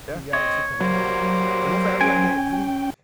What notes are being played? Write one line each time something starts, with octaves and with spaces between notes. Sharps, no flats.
C4 C#5 D#5
F#3 G3 A#3 C5
C#4 G5 G#5